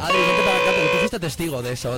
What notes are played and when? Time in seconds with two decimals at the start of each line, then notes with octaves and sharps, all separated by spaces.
0.10 B4 C#5